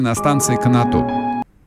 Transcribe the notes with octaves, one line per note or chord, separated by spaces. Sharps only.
G#3 D6
G#3
G#5
B2
G#5
C#4
B2 G#5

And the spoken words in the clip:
на станции Конотоп.